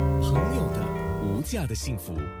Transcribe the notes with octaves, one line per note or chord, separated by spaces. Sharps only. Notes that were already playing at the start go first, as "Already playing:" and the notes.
Already playing: C#3 G3
E2
G3